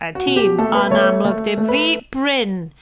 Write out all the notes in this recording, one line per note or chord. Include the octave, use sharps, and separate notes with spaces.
F#4
B2
G4
A3 A4
B4
A3 C#5
A3
A3
B4